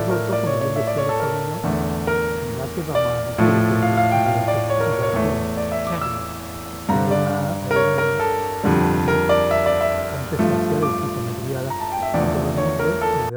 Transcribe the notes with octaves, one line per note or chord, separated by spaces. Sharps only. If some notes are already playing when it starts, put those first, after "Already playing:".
Already playing: A2 F3 A3 D5
A#4
D5
C#5
C#5
E5
D5
C#5
A4
A#4
E2 D3 A3
A#4
D5
A2 F3 A3
F5
F5
G5
F5
D5
C#5
A#4
C#5
C#5
E2 E3 A3
D5
E5
D6
E6
G2 D3 G3 A#5
D5
A#4
C#5
A#4
A4
F2 D3 G3
A#4
D5
E5
D5
E5
G2 F3 A3
D6
A#5
A5
G5
E5
E2 D3 F3 A3 D5
C#5
A#4
A4